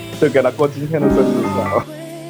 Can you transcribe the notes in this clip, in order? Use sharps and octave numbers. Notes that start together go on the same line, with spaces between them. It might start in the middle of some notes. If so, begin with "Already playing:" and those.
G3 G#3 C#4 D#4 F#4 G4
G2 A5 D#6 C7
C#6 D6 B6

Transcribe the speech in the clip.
就给他过今天的生日算了。